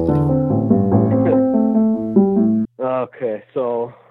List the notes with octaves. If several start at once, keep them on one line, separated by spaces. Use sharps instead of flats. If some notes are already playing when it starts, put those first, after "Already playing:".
Already playing: E2
D3
C4
A1
G2
A1
C4
C4
A3
A3
A2
G3
A2